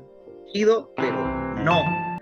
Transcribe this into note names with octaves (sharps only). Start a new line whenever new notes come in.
C3 E3 C4
C2
G#2
G1 A5
F3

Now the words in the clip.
Pido, pero no.